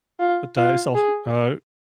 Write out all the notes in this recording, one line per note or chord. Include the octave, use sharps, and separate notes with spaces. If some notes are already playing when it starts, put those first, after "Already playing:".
F4
F4
G#4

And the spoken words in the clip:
da ist auch äh,